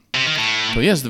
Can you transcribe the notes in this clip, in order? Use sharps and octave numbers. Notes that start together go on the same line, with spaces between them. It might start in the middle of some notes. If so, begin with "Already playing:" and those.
C3
D#3
A2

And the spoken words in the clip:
to jest